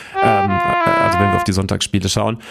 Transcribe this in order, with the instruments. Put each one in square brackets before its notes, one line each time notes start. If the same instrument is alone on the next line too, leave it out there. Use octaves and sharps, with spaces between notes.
[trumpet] G4
F4
E4
F4